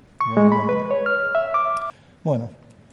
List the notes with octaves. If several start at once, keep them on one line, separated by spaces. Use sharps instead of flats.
C#6
G#3
B5
B4
C#5
F6
E5
D6